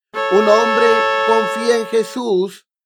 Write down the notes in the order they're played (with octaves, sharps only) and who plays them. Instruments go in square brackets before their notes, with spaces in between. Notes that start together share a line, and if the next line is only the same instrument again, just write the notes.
[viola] A4 C#5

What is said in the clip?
un hombre confía en Jesús